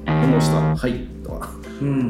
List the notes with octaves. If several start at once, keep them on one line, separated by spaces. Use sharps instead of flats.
D#2 D#3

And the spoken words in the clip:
反応した「はい」とかうん。